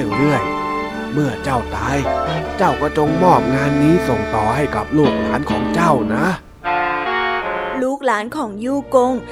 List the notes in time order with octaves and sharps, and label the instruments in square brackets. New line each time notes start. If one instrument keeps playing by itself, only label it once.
[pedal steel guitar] G3 A4 [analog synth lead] C6
[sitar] A2 B3
[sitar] C4 [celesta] D5 E5 F5
[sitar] D#3 A#4
A#3
F#4 A4
[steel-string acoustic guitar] C#3 E3 C4 [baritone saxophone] A3
[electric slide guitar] A3 E4 G#4 B4 C#5 D#5
A3 D4 D#4 G4 G#4
[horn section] D3 F3
A#3 F#4 G#4
D3 F3 F#3 G#3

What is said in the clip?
เรื่อยๆเมื่อเจ้าตายเจ้าก็จงมอบงานนี้ส่งต่อให้กับลูกหลานของเจ้านะลูกหลานของยูกง